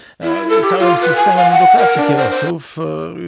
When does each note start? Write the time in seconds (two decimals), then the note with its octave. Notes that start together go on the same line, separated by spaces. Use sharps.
0.23 E4
0.49 A4
0.63 G4
0.79 F4
1.01 B4
1.16 G#5
1.36 F5
1.51 F#5
1.78 A#4
1.97 D4
2.17 C5
2.31 C5